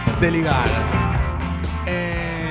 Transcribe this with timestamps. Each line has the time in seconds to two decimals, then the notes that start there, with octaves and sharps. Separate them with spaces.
0.07 A2 C#3 G#3
0.51 D#2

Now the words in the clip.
de ligar. Eh,